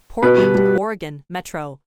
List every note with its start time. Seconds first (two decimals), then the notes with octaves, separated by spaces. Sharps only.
0.23 B2 B4
0.38 G3
0.55 G3